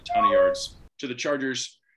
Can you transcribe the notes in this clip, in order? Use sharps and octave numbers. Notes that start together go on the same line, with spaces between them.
F5
C#6
C#5